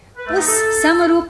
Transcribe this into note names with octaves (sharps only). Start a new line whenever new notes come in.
B4
A3
D#4
A4